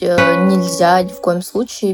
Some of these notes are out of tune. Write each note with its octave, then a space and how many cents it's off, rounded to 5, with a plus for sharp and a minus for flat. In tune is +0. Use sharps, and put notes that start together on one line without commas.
C#4 +0 B4 +0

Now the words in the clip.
э, нельзя ни в коем случае